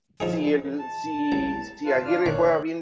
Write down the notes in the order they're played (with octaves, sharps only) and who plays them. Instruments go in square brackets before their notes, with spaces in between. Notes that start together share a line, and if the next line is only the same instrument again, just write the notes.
[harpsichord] F3 D#4 G#4
[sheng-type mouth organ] A5
[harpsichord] C2 A#5
[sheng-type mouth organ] F4 B4 A5
D4 F4 F6
[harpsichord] D#3 A#5 [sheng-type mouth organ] C#5 F#6